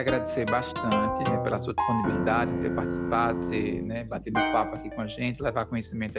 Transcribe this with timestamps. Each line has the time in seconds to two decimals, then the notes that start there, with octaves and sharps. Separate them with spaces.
0.08 D#4
0.47 B4
0.76 F4
0.91 C4
1.25 B2
1.78 G#5 A#5 C6
2.04 G1 F2
4.35 D#4 F#5 G5 C6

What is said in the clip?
agradecer bastante né, pela sua disponibilidade ter participado, ter né, batido um papo aqui com a gente, levar conhecimento